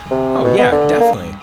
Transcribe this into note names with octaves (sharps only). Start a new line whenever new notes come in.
C3
B2
B3
D3
A#3